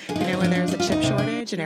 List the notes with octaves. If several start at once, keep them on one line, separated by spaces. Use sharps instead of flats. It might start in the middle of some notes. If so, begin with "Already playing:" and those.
D3 G#4
D#4
F4
C4
D#4
F3 D4
D4
D#4
G3
F4
D2 D#4
C3
D4